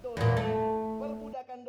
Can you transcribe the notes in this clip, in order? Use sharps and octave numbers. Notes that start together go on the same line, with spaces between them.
E2 A#2
A3